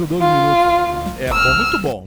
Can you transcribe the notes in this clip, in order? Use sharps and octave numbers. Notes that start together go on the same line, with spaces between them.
F4
E6 F6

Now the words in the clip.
ou 12 minutos. É bom, muito bom,